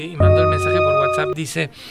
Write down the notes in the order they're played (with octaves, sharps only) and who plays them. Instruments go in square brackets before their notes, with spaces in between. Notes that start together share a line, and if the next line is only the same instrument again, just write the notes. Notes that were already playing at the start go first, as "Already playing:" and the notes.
[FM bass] F#2 [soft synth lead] F#4 [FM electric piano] D#5 [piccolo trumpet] D#6